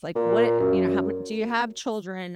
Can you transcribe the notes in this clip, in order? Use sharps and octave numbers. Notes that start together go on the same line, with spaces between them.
A#2
F#2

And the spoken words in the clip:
Like, what, you know, how do you have children?